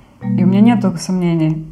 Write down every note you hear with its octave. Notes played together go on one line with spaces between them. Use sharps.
B2 G3 A#3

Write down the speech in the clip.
И у меня нет сомнений.